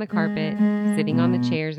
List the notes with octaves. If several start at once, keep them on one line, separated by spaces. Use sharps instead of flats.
G#3
G#3
B2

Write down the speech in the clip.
the carpet, sitting on the chairs